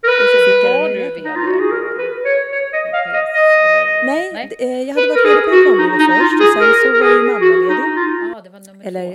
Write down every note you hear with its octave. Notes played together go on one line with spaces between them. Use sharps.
A#4
B4
D#4
F4
F#4
G#4
A#4
B4
C#5
C#5
D#5
F5
D#5
D#5
B4
A#4
G#4
F#4
D#4
D#4
F4
G#4
A#4
A#4
G#4
F#4
D#4
F4